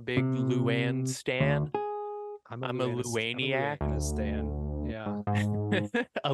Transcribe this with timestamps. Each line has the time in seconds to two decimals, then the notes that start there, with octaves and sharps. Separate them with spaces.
0.17 C3
1.40 D2
1.75 G#4
3.81 D2
5.06 G#2
5.27 G#2